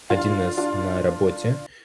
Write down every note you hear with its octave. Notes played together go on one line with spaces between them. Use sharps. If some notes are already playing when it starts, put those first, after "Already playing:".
D4 F4
D4 F4